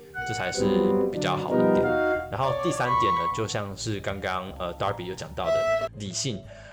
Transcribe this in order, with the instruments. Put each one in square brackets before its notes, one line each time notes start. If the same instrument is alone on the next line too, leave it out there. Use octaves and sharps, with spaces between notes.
[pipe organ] F#5
F#3 G3 B3 C4
D3 F#3 D4
B2 F3 G3 B3 D#4 A#4
D#4 F#4 F5
[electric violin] C#5 D5
B5 C#6
[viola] E5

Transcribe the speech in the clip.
这才是比较好的点。然后第三点呢，就像是刚刚呃 Darby 有讲到的 理性，